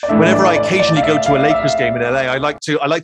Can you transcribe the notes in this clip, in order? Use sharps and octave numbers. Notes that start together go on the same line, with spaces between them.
D5
A2 E3 A3 D4 E5
D5
D5
D5
F5
E5
F5
E5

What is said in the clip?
whenever I occasionally go to a Lakers game in LA, I like to I like